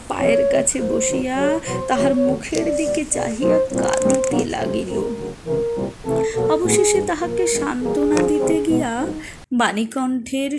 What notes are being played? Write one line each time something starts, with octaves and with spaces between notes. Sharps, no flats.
F2 C3 E3 C#5
F2 C3 E3 G#3 C4
G#2 F3 A#3 C5
C2 C3 D#3 F#3
C#2 C#3 F#3 C#5
E2 B2 F#3 B3 C5
C#2 C3 F3 C#5
D#2 D3 F#3
C2 B2 F#3 A3 D5
A#2 G3 B3
B2 G#3 B3 D5
B2 F#3 A3 C4 C5
C2 A#2 G3 C5
G2 D#3 G3 C4
B2 F#3 A#3
C#2 C3 F3 A3 C5
G#2 E3 A3 C4 A#4
D2 C#3 F#3
C#2 C3 E3 A#4
C2 A#2 G3 C4
F2 C3 E3 A3 C4 A4
B2 F#3 A#3 A4
A2 F#3 B3 G#4
G2 E3 G3
A#2 F3 A#3 A#4
G2 E3 G#3 B3
E2 B2 G3 A#3 G#4
G2 D3 F3
D2 C3 E3 G3 C4
B2 G#3 B3
G2 E3 A3 C4 D#4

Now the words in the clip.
পায়ের কাছে বসিয়া তাহার মুখের দিকে চাহিয়া কাঁদিতে লাগিল। অবশেষে তাহাকে সান্ত্বনা দিতে গিয়া বাণীকণ্ঠের